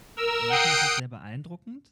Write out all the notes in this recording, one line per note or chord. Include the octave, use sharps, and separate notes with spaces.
A#4 E6
F#5 G5 D#6 C7 D7